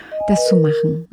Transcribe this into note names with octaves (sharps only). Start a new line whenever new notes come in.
D#5
G#5
D#5
B4
A#4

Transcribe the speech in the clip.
das zu machen.